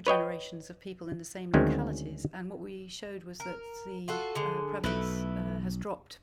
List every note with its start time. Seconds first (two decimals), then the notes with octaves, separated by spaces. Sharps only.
0.07 B4 C#5 D#5 G5
1.54 D2 D#3 F#3 G#3 C4 C#4
3.40 A#4
4.08 F4 F#4 A4
4.35 D3 G#3
4.84 B1 A3 E4 B4